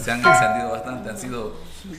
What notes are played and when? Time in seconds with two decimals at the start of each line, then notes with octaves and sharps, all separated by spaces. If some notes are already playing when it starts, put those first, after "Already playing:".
0.24 E5 F#5 C6 F6